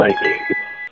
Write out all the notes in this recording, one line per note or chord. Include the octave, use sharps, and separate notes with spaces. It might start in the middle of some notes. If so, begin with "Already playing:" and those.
G#5
G#6
B6